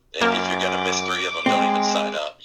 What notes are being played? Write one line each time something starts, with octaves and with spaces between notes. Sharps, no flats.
F#2 A#3 D6
G#3 C4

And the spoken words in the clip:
If you're going to miss three of them, don't even sign up.